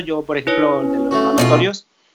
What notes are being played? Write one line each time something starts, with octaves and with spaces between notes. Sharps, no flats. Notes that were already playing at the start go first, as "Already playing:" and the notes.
D#4 E4 B4 C#5
C#4
A3 F#4
B2 G#3 F4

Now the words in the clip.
Yo, por ejemplo, de los más notorios,